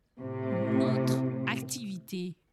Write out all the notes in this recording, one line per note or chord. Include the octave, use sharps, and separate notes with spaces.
A2 C3